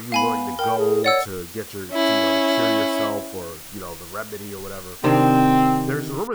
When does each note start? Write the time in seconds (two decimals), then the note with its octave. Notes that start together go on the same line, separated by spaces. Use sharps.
0.12 B3 F5 G#5 B5
0.59 A#4 G5
0.78 G#4
1.04 C#5 D5 F#5 E6
1.92 C#4 E4
5.04 C3 D#3 C4 D4